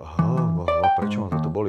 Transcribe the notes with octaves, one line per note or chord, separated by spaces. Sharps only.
E3
E3
D5
G5
G#2
D#2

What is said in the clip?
Aha, a prečo ma toto boli?